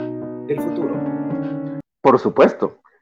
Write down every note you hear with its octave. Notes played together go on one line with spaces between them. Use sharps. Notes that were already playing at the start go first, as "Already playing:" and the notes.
Already playing: B2 D#4
B2
A#3 D4
C#4
D3
C#4
D#3 C#4